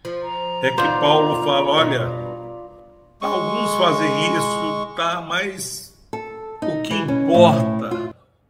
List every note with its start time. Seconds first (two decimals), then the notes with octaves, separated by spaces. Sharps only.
0.05 F3
0.23 A#5
0.78 E2 B3 D#4 F4 C5 D5
1.78 G2 B2
3.22 G#3 C#6
6.13 A4
6.62 D#4
6.91 E3
7.08 C#4
7.34 A2
7.91 F4